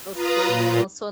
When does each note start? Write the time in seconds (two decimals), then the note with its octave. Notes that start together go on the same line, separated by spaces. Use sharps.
0.12 F4 B4 A#5 D#6
0.47 A#2